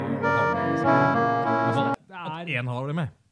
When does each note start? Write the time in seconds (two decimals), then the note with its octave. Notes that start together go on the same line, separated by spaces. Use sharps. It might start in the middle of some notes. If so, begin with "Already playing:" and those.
Already playing: A#2 C#3
0.22 A#4 D5
0.52 C#3 E3 A#3
0.83 B2 D3 C#4 E4
1.13 A#2 C#3 A#3
1.44 C#4 E4
1.74 C#4